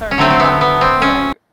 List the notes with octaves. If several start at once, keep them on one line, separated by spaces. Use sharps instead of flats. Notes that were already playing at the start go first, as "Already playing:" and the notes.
C#4
D3 F#3 A3 C4
C4
B3
B3
C4
C#4